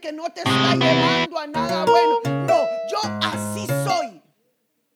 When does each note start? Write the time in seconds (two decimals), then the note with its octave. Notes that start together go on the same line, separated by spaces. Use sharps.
0.46 A2 C3 G#3
0.81 B3 E4
1.54 D#2
1.69 F#3
1.87 A#4
2.25 C#3
2.48 E5
3.03 G#2
3.33 G#2
3.69 C#3
3.89 F5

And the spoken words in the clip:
que no te está llevando a nada bueno. No, yo así soy.